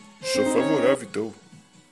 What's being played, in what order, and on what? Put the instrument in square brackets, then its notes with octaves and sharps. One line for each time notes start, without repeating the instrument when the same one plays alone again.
[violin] C5
[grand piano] C4
D#4
[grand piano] C#4 [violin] C#5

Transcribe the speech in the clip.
sou favorável, então.